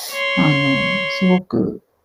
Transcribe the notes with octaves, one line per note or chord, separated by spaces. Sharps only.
C#5 C6